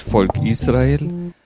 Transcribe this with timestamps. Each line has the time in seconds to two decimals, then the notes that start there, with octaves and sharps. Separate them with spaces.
0.07 G1 A#3
0.34 G2 B2 D3 D#3
0.59 F1 D2 B3
0.75 C#2
1.05 F3